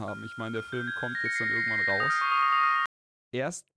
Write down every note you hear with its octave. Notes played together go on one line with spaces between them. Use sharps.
F6
F6
F6
G6
G#6
G#6
A#6
C#7
C7
A#6
C7
C7
A#6
G6
D#6
F6
C#6
D#6
D#6
D#6
F6